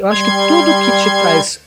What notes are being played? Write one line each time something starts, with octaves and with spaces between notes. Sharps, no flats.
G3 C6 G#6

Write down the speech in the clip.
Eu acho que tudo que te traz